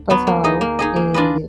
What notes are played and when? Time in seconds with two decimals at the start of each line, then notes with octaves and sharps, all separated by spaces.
0.10 F#3 B3
0.27 A#3
0.44 D#4 G#4 D#5
0.61 A#3
0.79 D#4 G#4 D#5
0.96 A#3
1.14 D4 F4 B4 D#5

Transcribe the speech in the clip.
pasado